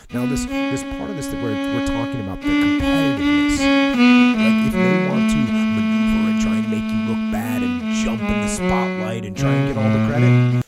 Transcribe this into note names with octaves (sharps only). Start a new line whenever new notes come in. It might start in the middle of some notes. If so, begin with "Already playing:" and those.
B3
C#4
C#4
D4
C#4
D4
C#4
B3
A3
F#3
A3
A3
A3
B3
A3
G#3
F#3
C#3
A2
B2